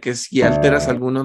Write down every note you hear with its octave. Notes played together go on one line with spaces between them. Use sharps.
D2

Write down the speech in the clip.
que si alteras alguno